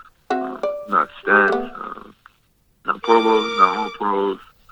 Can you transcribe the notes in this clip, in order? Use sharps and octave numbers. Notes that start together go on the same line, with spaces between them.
C4 F#4 E5
D5
G4
A3 B3
A#4 D6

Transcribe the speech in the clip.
Um, not stats, uh, not Pro Bowls, not all pros.